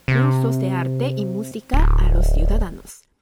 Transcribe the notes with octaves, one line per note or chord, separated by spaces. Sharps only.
C3
D1